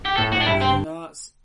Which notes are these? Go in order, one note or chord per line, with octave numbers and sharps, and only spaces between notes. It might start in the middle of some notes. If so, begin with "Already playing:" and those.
G4
A2 A4
A2 F#4
D4
G2 E4
C4